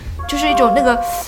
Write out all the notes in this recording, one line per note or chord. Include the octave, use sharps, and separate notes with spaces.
C#5 F5
G4 C6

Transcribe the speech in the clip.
就是一种那个。